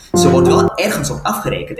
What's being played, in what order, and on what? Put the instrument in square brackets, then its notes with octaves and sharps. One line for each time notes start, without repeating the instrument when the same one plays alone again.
[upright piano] G2 F3 F4
F4
G4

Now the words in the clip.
Ze worden wel ergens op afgerekend.